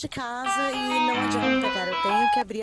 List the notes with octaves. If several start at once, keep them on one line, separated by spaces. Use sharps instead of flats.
G4
G#4
D#4
G#2
C4
B4
E4
G#5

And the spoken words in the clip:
de casa e não adianta, cara. Eu tenho que abrir